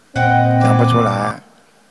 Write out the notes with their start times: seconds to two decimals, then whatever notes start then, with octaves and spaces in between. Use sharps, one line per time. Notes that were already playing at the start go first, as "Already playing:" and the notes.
0.16 A#2 C4 B4 D#5 F#5 G5
0.61 E3 B4 D6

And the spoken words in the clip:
讲不出来，